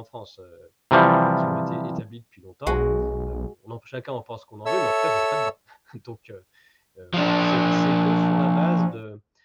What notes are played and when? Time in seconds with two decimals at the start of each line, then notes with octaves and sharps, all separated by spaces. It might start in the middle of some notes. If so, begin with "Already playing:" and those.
0.91 C3 E3 F3 G3
2.67 B1 G#3 F#4
4.66 A4 C#5 E5 E6
7.14 F3 D4